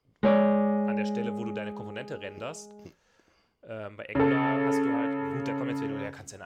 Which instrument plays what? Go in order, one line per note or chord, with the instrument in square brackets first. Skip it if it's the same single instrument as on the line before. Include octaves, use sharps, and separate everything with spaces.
[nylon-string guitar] G#3 C#5 D5
[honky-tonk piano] C#3 A4